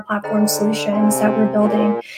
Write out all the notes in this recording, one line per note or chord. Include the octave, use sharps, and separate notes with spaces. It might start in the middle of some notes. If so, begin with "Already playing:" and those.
D3 G#4 C5 D#5 G5 A#5
C3 D4 G#4 D5 G#5 C6
A#2 G#4 D5 G#5 C6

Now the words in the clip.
Platform solutions that we're building.